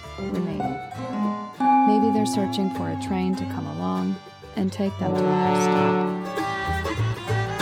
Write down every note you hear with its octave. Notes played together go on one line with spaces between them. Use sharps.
G3
F#5
C4
G#3
C4 G#5
D3 F#3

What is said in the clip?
remain. Maybe they're searching for a train to come along and take them to the next stop.